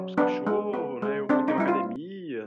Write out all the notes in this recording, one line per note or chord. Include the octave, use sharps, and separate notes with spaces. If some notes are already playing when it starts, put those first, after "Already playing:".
Already playing: F#3
B3 D4
G#3
B3
G#3
C4 D4
D#4
G3 E4
F4